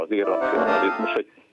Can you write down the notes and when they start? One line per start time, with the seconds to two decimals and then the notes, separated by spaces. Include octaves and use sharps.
0.23 E4 D5
0.41 C4 D#4 G4 C5 F#5
0.53 A3 A#3 C#4 D4 F#4
0.66 G4 F5 A5 A#5 D#6
0.84 A4
0.98 F4 E5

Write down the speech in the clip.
az irracionalizmus, hogy